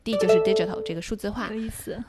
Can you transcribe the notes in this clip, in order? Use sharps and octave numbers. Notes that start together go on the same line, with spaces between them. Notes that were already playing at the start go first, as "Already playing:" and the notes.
D5
A4
E5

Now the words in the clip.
就是 digital 这个数字化，有意思。